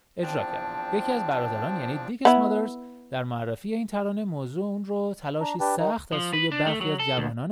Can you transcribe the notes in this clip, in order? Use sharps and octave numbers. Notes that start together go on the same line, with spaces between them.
E2 F3 C4 D4 G5 A5
B3 E4
D4 A#5
D4 G4 B4 G5 A5
D#3 D#4
F3
B4
D4
A3
F#3
A4
D2